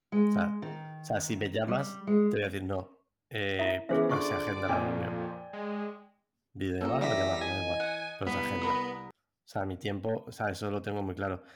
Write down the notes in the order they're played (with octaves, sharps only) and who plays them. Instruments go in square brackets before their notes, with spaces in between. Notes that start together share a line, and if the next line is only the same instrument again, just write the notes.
[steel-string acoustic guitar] G#3
D#3
G3
G#3
[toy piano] E4 E5
[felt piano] E3 B3 C#4 [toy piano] G#4 C5 E5
[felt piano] D3 [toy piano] F4 C#6 [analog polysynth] D5 D6
[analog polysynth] F2 A#2 [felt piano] D5 G5 G#5
[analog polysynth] G#3
[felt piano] F3 A#3 C#4 [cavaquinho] A4 A#5
[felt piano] E3 C#5 [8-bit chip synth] G3 A#6 B6 [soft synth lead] E5
[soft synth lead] D#5 [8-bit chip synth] G#5
[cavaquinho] F#5
[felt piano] C2 [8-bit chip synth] B3 [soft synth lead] B6
[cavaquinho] A#4 B5 D#6